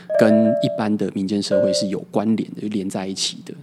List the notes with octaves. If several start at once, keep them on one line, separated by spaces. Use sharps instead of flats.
D#5
D5 E5
D5 E5
D5 E5
C5 D5